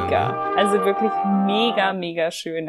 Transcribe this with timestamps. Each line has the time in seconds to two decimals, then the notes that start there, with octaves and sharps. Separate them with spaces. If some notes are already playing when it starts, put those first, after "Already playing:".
Already playing: F3 C#4 F4 G4
0.08 A#3
0.26 D#4 G4
0.44 D#4 G4
0.61 A#3
0.70 A#4
0.79 A#3
0.96 F4 G5
1.14 F3
1.32 C4
1.49 F3
1.67 F4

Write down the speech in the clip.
Mega. Ne? Also wirklich mega, mega schön.